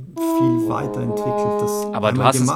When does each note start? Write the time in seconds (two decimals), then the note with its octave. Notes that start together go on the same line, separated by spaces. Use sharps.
0.16 E4
0.61 G#2
1.08 G#3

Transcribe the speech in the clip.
viel weiterentwickelt. Das aber du hast gemacht.